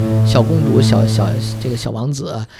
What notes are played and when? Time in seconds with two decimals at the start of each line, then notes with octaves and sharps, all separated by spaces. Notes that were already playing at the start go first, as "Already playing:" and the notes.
Already playing: A2
0.52 A2